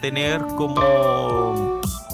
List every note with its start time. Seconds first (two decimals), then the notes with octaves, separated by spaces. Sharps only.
0.10 D4
0.77 C#5 C6 D6
1.35 F#4